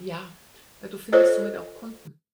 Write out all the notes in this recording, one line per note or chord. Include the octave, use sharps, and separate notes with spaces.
F4 A4 C5 C#5 D#5